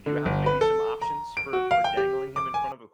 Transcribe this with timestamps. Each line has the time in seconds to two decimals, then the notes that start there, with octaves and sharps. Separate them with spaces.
0.06 D3
0.25 G1
0.46 B4
0.61 A4
1.01 A#5
1.37 D7
1.53 F#4
1.71 F5
1.84 G5
1.97 G4
2.36 D6
2.54 G#5